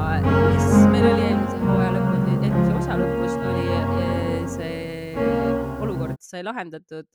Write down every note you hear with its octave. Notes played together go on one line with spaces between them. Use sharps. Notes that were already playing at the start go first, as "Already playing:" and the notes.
Already playing: G#1 F#2 C#3
A#3 C#4
G#3 C4
A#3 C#4
G#3 C4
C#2 C3 F#3 A#3
F3 G#3
A#3 C#4
F#1 F2 C3
C#2 C3 A#3 C#4